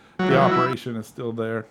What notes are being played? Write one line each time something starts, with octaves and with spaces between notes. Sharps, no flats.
F#3
E3
F#3
E4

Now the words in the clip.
the operation is still there.